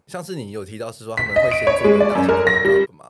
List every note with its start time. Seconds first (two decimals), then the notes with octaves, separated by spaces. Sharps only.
1.17 B6
1.36 D#5
1.51 D7
1.67 C#5
1.84 G#3
2.00 D5
2.15 F#2
2.29 A#4
2.47 A#6
2.65 G3